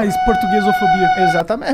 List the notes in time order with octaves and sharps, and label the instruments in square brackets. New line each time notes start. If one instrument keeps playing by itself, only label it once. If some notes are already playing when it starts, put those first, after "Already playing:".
[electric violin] F#5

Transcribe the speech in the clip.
mais portuguesofobia. Exatamente.